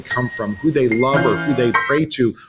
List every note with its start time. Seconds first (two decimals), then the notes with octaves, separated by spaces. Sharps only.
0.11 A#6
0.92 C7
1.13 E3 C#4 F4 F6 G6
1.74 C6 E6 G6 A#6 B6 C#7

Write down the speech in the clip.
come from, who they love or who they pray to.